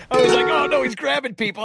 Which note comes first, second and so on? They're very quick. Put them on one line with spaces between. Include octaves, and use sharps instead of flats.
A4 F#5 F#4 A#4